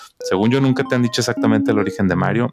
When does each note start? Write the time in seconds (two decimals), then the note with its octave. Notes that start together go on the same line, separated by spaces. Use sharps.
0.21 B4
0.35 A#5
0.59 C4
0.85 C6
1.05 D#5
1.37 C#4
1.66 C#4
1.79 A#4
2.10 C#3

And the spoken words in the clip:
Según yo, nunca te han dicho exactamente el origen de Mario.